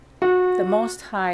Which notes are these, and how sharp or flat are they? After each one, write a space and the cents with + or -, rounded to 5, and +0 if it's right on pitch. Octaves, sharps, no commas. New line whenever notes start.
F#4 -25